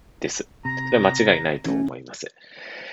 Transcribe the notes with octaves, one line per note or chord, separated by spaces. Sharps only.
C3 A#5
E3 A3 C#4